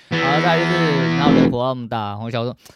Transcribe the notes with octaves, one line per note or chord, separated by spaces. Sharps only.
E3 B3
F1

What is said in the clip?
好了，再来就是，你知道人活那么大，我小时候。